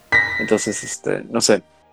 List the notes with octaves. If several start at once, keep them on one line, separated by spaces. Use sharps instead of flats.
A#6 B6